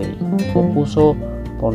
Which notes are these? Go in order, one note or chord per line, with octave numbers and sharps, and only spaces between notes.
F3
G3
G2
F3
G#2